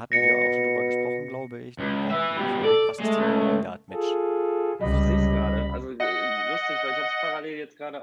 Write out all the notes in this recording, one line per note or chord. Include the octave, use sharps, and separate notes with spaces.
B2 A#6 C#7
C#2
B4 E5
B2 G3
A4 D5
G#3 A3
C#2
F4 G#4 A4
C#2 C3 G3 D#5 B5
D#5 F#5